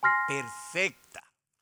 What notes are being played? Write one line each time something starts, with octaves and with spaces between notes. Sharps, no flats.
G#5 C6 F6 A#6 C7